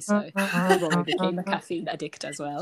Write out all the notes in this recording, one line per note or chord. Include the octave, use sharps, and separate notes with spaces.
G#3
G3
F3
F#3
F3
F#3
G3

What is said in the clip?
so Rory became a caffeine addict as well.